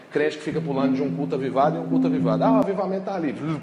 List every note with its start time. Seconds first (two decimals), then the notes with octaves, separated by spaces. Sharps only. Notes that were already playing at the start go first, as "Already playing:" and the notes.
0.22 G4
0.51 E3
0.78 C4
1.06 E3
1.34 G4
1.62 E3
1.91 C4
2.18 E3
2.46 C4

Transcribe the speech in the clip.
Crente que fica pulando de um culto avivado e um culto avivado. Ah, o avivamento está ali,